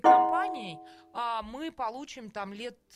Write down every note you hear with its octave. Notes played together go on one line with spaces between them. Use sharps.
E4 G#4 D#5 F#5 C6